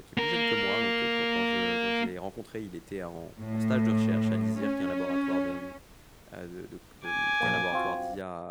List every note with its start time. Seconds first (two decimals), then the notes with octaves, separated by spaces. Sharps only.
0.17 A#3 A#4
3.39 A2
4.59 C#4
7.05 G#5 D6
7.40 A#1 A#3
7.72 C4 F4 F#4